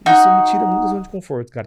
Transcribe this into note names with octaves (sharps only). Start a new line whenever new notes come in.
D#4 F#4